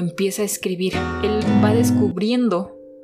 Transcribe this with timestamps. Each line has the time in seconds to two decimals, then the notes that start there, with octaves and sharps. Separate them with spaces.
0.93 E2 F#4
1.44 G#2 B2 B3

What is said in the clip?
empieza a escribir. Él va descubriendo